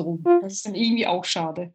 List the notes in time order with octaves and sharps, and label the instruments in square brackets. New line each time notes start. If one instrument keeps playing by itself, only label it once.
[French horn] F4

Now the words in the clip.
rum. Das ist dann irgendwie auch schade.